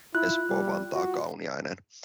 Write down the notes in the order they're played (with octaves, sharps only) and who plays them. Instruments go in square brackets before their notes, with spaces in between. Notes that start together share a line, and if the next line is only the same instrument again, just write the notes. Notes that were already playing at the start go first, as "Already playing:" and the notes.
[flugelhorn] E4 [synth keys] F4 [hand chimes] F#6
[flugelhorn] G3
F#4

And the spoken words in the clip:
Espoo, Vantaa, Kauniainen.